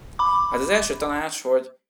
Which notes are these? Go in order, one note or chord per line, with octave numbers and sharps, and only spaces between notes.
B5 D6